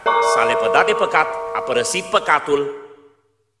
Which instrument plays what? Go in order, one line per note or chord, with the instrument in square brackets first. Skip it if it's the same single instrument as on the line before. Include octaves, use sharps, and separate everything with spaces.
[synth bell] A#4 E5 A#5 C#6 D6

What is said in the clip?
s-a lepădat de păcat, a părăsit păcatul